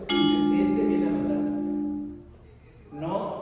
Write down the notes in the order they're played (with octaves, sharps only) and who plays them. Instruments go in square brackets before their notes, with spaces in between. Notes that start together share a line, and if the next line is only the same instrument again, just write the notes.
[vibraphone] G#3 D4 F4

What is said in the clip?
Dicen, este viene a matar. No